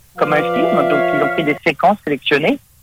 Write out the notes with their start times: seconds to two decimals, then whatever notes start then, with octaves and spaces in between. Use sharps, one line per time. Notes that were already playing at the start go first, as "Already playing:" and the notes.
0.17 F3 B4 D5 F5
0.54 E5
0.91 C#5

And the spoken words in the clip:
comme un film. Donc, ils ont pris des séquences sélectionnées.